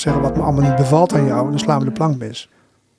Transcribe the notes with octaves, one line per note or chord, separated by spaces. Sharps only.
A1 D#3 A#3 E4 G#4 C5
A#1 F#2 D3 G3
C4 E4 C5 F5
G3 A3 C#4 D4 G#4
G3 A3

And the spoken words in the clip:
zeggen wat me allemaal niet bevalt aan jou, dan slaan we de plank mis.